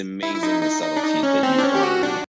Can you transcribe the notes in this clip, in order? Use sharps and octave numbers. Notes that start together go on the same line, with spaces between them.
E4
E4
D#4
D#4
D#4
D4
D#4
C#4
C4
D4
C#4
G4
F#4
D4